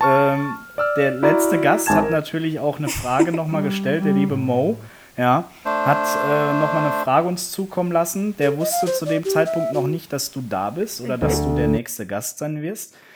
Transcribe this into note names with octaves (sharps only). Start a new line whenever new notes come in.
A5 C#6 F6
D5 E6 F6
E4 F#4 D5 A#5
G#1 G#2 G#5 A5 G#6 E7
A#4
G3
G3
A2
A3 D4 C5
A4
D#5
F5
C5
D5
G4
E5
F#4
D2